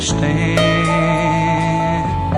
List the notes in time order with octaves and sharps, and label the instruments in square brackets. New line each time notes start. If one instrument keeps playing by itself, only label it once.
[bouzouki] D#5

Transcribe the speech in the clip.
stand?